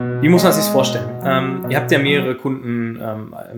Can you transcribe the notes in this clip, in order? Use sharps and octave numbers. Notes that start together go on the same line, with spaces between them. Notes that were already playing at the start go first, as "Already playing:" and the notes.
Already playing: B2
G#3
B2
F#3
B2
F#3